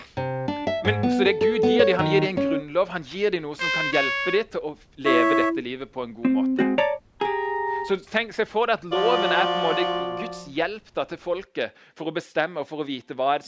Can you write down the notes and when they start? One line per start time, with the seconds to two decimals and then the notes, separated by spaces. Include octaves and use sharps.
0.17 C3
0.48 D4
0.67 E5
0.85 G#2
1.03 B3
1.25 A4
1.41 A4
1.63 B3
1.79 C#5
1.99 D#3
2.37 C#4
3.60 C5
3.93 C#5
5.05 E4 C#5 E5
6.25 C4
6.59 G#3 C4 F#4
6.78 C#5 D5 A5 A#5
7.21 G4 G#4 A#5
8.91 F3 F4 F#4 D5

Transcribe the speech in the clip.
Men så det Gud gir dem, han gir dem en grunnlov, han gir dem noe som kan hjelpe dem til å leve dette livet på en god måte. Så tenk, Se for deg at loven er på en måte Guds hjelp da, til folket for å bestemme og for å vite hva er det